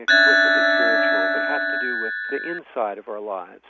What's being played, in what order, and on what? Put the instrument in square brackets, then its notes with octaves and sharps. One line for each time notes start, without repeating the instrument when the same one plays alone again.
[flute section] C#4 D4 E5 [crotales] F#6 G#6 A6